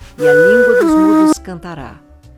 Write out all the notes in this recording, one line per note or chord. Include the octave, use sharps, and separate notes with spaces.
B4
E4
D#4